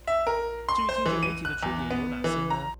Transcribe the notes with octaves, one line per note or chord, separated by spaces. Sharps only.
E5
A#4
C6
C5
E3
D#7
F#6
E2
B3
E3
A#5